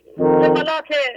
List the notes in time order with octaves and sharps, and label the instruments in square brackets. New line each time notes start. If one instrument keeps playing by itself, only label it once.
[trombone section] F2 D#3